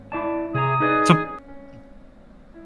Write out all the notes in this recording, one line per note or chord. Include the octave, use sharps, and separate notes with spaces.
E4 D5 A5
C3 G#4 A#5 D#6
D#4 G#4 B4 D5